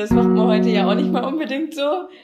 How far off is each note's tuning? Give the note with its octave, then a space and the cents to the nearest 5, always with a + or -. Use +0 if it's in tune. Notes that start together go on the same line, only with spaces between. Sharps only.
F#3 +0 A#3 +15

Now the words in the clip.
Das macht man heute ja auch nicht mal unbedingt so.